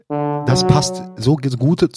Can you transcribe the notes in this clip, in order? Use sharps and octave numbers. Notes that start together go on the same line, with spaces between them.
D3
F#3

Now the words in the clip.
das passt so gut